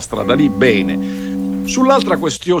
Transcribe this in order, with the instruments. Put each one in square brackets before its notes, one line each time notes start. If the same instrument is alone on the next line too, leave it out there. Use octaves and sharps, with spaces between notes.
[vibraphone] G3 C#4 B4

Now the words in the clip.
strada lì bene. Sull'altra questione,